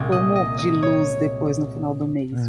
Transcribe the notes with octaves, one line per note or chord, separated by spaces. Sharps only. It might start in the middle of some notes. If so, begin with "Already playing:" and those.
Already playing: C2 A#2 G#3
D#5
D#5
D#5
C#5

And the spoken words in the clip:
Como de luz depois no final do mês, Uhum.